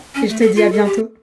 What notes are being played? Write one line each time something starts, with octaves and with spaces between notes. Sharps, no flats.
C#4
A3
A4
F4
A4
G4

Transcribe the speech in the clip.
et je te dis à bientôt.